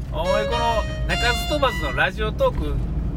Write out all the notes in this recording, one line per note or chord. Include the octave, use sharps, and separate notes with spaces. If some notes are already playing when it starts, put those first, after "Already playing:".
C#5
D#5
F5
B5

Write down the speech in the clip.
お前この、鳴かず飛ばずのラジオトーク